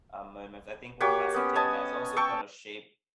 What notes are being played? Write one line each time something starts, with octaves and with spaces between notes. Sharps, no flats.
A#3 F#4 G4 C#5
B3 C#4
C#5 D#5 G#5 A5
G5 A5 C#6 E6